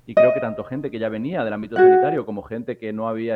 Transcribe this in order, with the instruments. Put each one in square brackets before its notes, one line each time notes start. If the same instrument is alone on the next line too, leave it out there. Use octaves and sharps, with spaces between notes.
[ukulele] D#5
F#4 G#4 F#5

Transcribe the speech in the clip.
creo que tanto gente que ya venía del ámbito sanitario como gente que no había